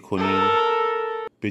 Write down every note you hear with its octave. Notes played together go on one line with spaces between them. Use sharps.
A4 A#4